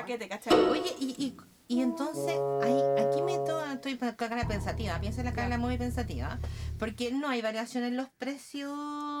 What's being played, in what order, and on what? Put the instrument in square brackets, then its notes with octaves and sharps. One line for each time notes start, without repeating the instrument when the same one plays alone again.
[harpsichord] D#4 F4 F#4 A4 B4 D#5
[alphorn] E4
C#3
[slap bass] D1 D#2 D#3